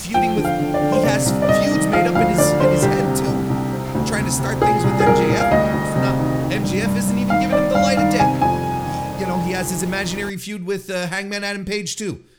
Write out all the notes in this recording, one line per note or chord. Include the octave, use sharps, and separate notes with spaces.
F3 G5
D3
F5
D3
D5
D3
C5
C3 D5
C2
D5
C2 D#5
D#3
F3 F5
D2 F5
D3 D5
D3 C5
C2 G4
C3
C2
C2
C3
D2
C3
C3
A#2 G#4
C2
G#4
C2 A#4
C2
F5
D2 D#5
D2
C3
D#3
D#3
G2
G2
G2
D#3 F5
D#3 D5
G2 F5
D#3 F5
C3 G#5
F2 G#5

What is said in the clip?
feuding with he has feuds made up in his in his head too. Trying to start things with MJF. It's not MJF isn't even giving him the light of day. He, you know, he has his imaginary feud with uh, Hangman Adam Page too.